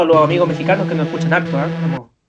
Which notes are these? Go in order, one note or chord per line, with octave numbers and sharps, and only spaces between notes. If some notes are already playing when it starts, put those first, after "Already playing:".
D3
D3
E3
E3
E3